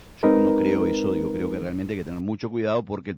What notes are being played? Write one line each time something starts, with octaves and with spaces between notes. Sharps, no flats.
G#3 C4 D#4 A#4 B4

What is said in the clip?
Yo no creo eso, digo, creo que realmente hay que tener mucho cuidado porque el